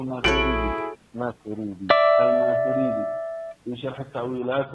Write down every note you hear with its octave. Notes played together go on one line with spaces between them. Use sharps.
A#1 E4 F#4 G#4 A4 C#5 D7 F#7
D5 E5 D6